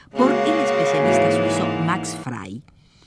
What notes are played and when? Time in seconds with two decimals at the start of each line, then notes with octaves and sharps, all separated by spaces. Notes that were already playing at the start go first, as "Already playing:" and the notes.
0.15 C#3 G#3 A#3 F#4
1.04 G#2 E3 A#3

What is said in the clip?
por el especialista suizo Max Frey.